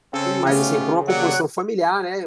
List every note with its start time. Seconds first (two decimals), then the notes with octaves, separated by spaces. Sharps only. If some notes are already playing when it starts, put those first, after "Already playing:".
0.13 C#3 C4 C#4 A4
0.46 G#2 A3 B3 C#4 F4 G4
1.08 F#3 A#3 G4 D5 F#5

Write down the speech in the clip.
Isso. Mas assim, para uma composição familiar, né?